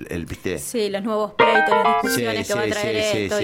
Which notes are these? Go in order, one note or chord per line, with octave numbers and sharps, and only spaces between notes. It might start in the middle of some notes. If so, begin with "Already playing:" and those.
A#4 C5 D5 D#5 A#5
D#4 G5 G6
A4 A#4 D#5 A5 B5
A4 F5 G#5 B5 D6
C4 A#4 G6